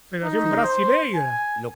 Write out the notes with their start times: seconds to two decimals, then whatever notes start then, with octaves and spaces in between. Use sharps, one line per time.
0.23 D#4
0.63 C5
1.15 G#5